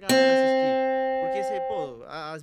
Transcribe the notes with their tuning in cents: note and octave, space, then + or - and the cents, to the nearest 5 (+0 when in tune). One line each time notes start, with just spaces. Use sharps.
C4 +10